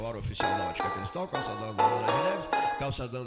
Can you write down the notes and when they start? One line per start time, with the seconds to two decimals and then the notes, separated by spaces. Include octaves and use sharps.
0.40 E4 G#4
0.80 G4
1.35 F#4
1.78 F#3 B3 A5
2.08 E3 D#4 C#5
2.53 G#4